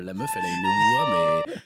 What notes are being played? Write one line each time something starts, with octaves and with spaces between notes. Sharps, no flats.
A5
A#5
D5